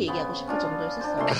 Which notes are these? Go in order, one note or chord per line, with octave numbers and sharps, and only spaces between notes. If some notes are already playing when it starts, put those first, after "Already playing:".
C#3 B3 C4 C#5
C#4 D4 F4
D4 C5
A#2 G#3 A3 C6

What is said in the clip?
얘기하고 싶을 정도였었어요.